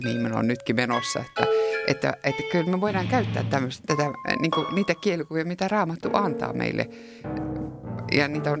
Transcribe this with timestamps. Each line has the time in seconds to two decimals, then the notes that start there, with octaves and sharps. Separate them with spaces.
0.02 C#5 G6 D#7
0.91 C#6 G#6 B6 C#7
1.36 A4 C5 E5 G#5 E6 F#6
1.72 F6 G#6 A6 D7 D#7
2.29 A4
2.88 F2 A2
3.90 C6
4.52 C#6
6.03 A#3 C#4 A4 A#4
7.24 C2 G#2 D#3 B3 D#5 G5
7.83 A#1 G2
8.33 D3 A3 G4 G#4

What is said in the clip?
mihin mä oon nytkin menossa. Että, että, että kyllä me voidaan käyttää tämmöistä, tätä, niin kuin, niitä kielikuvia, mitä Raamattu antaa meille ja niitä on,